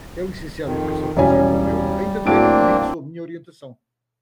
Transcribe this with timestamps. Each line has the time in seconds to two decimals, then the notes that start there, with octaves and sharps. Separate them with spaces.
0.66 F2 D#3
1.17 E1 G3 C#4 G#5
2.26 A2 F#3 A#3 C4 D4 D7